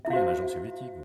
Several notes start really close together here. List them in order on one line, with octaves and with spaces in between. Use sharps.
E5 E4 F5 F#4 C5